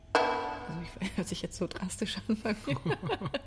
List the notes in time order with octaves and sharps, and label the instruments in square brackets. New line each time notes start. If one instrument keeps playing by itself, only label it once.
[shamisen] B3 D4 E4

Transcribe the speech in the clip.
Also ich hört sich jetzt so drastisch an bei mir.